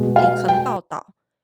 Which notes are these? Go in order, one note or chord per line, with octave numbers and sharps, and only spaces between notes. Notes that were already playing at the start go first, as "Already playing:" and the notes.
Already playing: B2 G#3
F5
G5